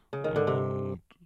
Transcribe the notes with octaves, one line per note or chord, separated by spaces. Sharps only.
C#3
D#3
D3
C3